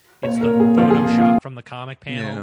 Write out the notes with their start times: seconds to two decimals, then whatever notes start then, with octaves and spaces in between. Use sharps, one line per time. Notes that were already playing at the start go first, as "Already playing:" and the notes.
0.23 A#2 C#5
0.41 A#4
0.50 A#2
0.60 G#4
0.77 F3 F4
0.90 G#4
1.04 A#2
1.18 F4